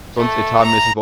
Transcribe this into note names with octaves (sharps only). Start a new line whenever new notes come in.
A3
A#5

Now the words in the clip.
sonst etatmäßig bei